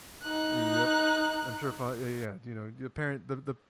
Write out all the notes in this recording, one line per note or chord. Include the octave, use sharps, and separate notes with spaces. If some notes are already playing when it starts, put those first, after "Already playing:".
D#4 F#6